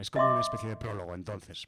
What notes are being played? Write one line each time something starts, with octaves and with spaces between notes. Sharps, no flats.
D#5 E5 C6 D6